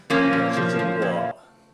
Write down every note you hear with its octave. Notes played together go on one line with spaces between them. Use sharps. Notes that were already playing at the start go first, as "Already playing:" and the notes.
F3 A#3 C#4
A#2
F3
F3
A#2